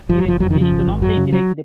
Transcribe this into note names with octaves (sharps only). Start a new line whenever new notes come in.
F#1 F3
F#3
F#1 F3
F2 F#3
D#3
C#3
F3
G#1
G#1
F#2 F#3
C#3
F#3